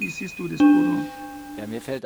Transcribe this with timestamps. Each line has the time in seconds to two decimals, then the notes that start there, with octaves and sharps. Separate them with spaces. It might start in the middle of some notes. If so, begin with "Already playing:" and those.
0.02 D#7
0.60 D4